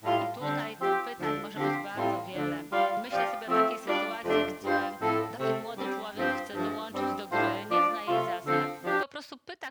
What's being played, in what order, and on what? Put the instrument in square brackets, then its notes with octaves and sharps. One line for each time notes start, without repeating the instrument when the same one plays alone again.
[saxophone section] A2 G3 F4
D3 G3 C4
F3 C4 G4
D2 D3 F3 D4 A4
D3 F3 C4 G4 C5
A2 G3 C4 F4
D2 D3 F3 D4
G3 F4 D5 F5
F3 C4 G4 D5 F5
F3 A3 C4
G3 D4 F4 D5
F2 C3 A3 D4 A4
G2 G3 F4 C5 F5
A2 F3 C4 A4
C3 A3 C4 A4
G3 C4 G4
G2 F3 C4 G4 C5
G2 F3 A3
G2 G3 C4
A2 G3 D4 F4 C5
F3 D4 F4 D5
C3 A3 F4
D3 F3 C4 A4 C5
F3 D4 G4